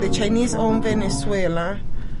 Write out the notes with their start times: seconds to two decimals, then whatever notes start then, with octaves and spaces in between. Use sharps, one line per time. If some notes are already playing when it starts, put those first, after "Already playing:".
Already playing: D#2
0.08 C#3 F#3
0.28 F#2
0.48 D#3 A3
0.69 C#2
0.89 B2 F#3 A3
1.10 C#3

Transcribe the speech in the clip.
the Chinese own Venezuela.